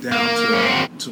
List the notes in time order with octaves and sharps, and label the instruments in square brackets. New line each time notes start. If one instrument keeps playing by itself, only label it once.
[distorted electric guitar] A#3
C#4
C4
F#4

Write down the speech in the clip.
down to to